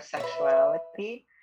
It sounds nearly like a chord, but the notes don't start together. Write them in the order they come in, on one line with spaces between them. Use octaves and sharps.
C#5 E5 B4